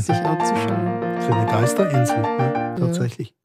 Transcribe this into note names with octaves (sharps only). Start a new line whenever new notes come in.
F3 G5
F3 A5
A#3 A5
A2
F3
A#3
F3
A#3
F3 A#5
A#3 A5
D4 D5
D4 D#5
D4 F5
A#3 G5
A#3 A5
D4 G5
A#2 G5